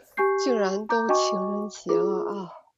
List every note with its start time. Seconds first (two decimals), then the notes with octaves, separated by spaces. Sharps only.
0.17 G4 G#5 C#6 G6 C7
0.89 A#5 D6 G6
1.09 F#4 D#5 G5 G#5 C#6 D6
1.89 F4 G#4 D6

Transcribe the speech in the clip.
竟然都情人节了啊！